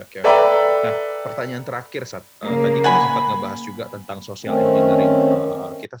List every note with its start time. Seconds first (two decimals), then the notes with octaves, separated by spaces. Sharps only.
0.24 A4 B4 D5 E5 G5 A#5
2.44 C#3 A#3
2.84 F#5 G#5 B5
4.45 D#3 A3 C4 C#4